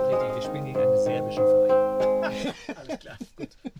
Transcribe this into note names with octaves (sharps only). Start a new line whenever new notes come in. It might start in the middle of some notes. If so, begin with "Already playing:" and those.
Already playing: G#2 C4
G#3 D#5
F5
D#5
D#3
G#2
D#3
G#2
C4
G#3